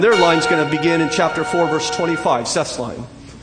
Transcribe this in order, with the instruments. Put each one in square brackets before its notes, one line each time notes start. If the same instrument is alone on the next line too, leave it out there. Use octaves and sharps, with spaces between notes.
[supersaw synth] A#4 F#5 F6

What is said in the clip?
Their line's going to begin in chapter 4, verse 25, Seth's line.